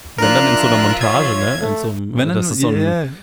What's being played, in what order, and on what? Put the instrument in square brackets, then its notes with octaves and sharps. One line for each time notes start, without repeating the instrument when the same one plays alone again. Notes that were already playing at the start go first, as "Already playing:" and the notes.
[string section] F3 F4 E5 [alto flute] D4 [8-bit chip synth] A#4 F#6
[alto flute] C#5 [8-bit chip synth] G#6
[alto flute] A3